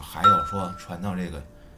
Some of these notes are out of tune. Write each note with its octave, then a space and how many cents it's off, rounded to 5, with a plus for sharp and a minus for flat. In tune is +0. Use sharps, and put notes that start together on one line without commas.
E6 +30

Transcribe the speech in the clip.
还有说传到这个